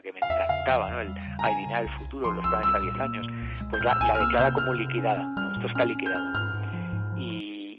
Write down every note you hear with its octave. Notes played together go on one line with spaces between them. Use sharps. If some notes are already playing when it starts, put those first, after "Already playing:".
F5
E2 E5
C#3 F5
F3
E2
G3
C#3
A#5
G3 G#5
C#3
C2
C2
F3 C6
C2 E6
G3 E6
A#2
A#3
A#2
C2
G#3
G6
A#2 F6
E6
C2 G#5
F6
A#3 E6
C3 G6
C3 F6
C3
C#4
C#4
G3 F6
A#2
C#4 F6
C#4
G6
C#4 F6
G#2 F6
G#2
F3
G#2
F3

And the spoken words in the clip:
que me encantaba, ¿no? El adivinar el futuro, los planes a 10 años, pues la, la declara como liquidada, ¿no? Esto está liquidado, ¿no? Y,